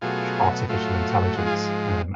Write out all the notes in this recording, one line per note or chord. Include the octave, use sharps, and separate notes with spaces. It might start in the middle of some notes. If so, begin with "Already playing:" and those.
B2 F#3 A3 F4 G#4
A2 F#3 A3 F4
G#2 F3 G#3 F#4
F4 G#4